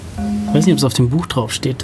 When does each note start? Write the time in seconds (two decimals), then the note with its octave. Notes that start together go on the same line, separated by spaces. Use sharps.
0.18 G#3
0.48 G#3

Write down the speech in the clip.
Ich weiß nicht, ob es auf dem Buch drauf steht.